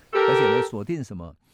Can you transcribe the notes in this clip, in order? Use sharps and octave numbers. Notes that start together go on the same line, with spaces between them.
G4 A4 A#4